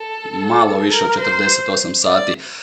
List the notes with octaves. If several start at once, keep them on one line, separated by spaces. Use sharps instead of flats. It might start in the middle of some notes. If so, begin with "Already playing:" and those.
Already playing: A4
A#4
C5
D5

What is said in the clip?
malo više od 48 sati.